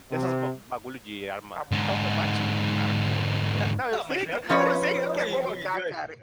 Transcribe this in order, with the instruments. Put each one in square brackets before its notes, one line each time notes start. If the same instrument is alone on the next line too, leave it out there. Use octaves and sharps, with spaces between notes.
[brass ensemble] C3
[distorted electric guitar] G#2 D3
[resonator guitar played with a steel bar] F3 C#4 B4 C#5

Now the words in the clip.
Tem essas bagulho de arma. Ah, Mortal Kombat não, cara, porra. Não, eu, sei, que, eu sei que tu quer colocar, cara.